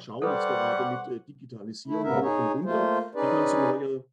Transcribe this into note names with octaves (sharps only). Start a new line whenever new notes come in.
G3 A4 B4 C5 F#5 C#6 D6
A3 E4
G#2 C#3 B3 A#4 E5
D#4 G#4 C#5
A3 A#3 F4 C5
C#4 D#4 G#4 B4 D5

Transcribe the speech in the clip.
schauen, jetzt gerade mit äh, Digitalisierung hoch und runter, wie kannst du neue